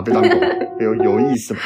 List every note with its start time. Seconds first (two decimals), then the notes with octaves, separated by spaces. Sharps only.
0.11 F#4
0.21 F4
0.32 F#4
0.43 F4
1.00 F#4
1.18 G#4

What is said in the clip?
别当狗。有有意思吗？